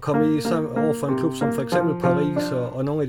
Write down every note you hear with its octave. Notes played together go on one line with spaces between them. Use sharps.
A#3
A#3
A#3
C3
A#3
F3
F3
D4